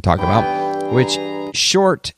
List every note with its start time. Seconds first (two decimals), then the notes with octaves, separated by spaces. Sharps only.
0.18 G2 E3 B3 E4 G5
0.86 G#4 A#5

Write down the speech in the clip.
to talk about, which short